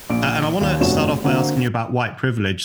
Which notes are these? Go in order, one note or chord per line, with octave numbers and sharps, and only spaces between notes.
A#1 D7
D#2
F1 G2 B3 F#4 C#5 E7
D3 A#3 C4 F#4